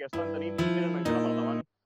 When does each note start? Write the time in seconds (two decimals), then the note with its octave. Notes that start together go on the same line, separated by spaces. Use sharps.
0.13 G2 E4
0.58 F3 E4
1.05 A#2 D#4